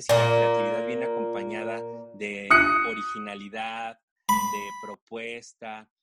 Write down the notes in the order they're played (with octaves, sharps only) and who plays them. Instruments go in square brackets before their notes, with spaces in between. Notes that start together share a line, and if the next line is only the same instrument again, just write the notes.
[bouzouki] A#2 A#3
[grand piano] D#6 F#6 C#7
[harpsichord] B5